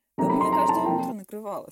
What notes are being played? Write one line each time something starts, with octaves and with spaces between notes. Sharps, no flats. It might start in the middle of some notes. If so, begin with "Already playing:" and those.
F2 C3 D#3 F#3 A3 A#5
B5
C6
A#5
A5
C3 F3 A#3 G5